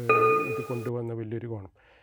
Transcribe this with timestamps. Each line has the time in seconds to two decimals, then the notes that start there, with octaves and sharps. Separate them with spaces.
0.09 A4